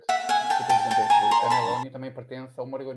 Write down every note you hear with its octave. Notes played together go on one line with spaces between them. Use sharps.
E5 F#5
F#5 G#5
G5 A5
G5 A5
G5 A5
G#5 A#5
A#5 C6
A5 B5